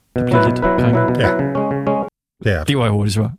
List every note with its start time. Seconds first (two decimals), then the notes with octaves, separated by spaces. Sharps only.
0.16 B2
0.31 F#3 E4 B4
0.46 B2
0.62 F#3 E4 B4
0.78 B2
0.93 F#3 E4 B4
1.08 B2
1.24 F#3 E4 B4
1.39 C#3
1.55 G#3 C#4
1.71 C#3
1.87 G#3 C#4